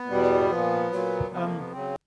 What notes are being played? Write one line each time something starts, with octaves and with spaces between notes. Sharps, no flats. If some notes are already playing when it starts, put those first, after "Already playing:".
Already playing: B3
E2 B2 G3
A#2 F3
A#2 F#3
F2 C3 F3 B3
A#3
B3
C#3 F#3 C4